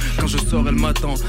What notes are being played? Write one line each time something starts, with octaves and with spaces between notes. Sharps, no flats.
G1 G#3
G1 A#3
C4
A#3